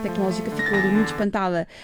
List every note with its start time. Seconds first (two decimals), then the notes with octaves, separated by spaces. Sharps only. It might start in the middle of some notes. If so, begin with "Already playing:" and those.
Already playing: A3
0.08 F3
0.31 A3
0.52 D3
0.59 A#6
0.66 A6
0.73 E2 A#6
0.95 D3